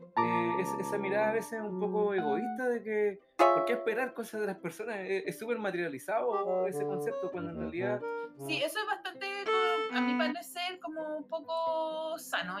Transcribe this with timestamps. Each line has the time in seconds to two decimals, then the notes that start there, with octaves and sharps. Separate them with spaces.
0.17 A#2 A5 A#5 D6
0.53 C#2
1.69 F#3
2.18 A3 F#5
3.39 F4 G#4 C#5 E5
6.32 G4
6.45 F#3
6.71 D3
7.10 C#5
7.36 G2
7.51 D#2
7.78 B2
8.02 A#4
8.37 C#3
9.45 A4
9.92 B3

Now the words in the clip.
eh, es- esa mirada a veces un poco egoísta de que, ¿por qué esperar cosas de las personas? Es es súper materializado ese concepto, cuando en realidad, sí, eso es bastante, a mi parecer, como un poco sano.